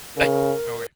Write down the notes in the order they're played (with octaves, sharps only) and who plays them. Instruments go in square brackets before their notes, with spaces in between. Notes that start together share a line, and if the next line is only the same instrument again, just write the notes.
[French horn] C#3 [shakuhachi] A#4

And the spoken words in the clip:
Ay, me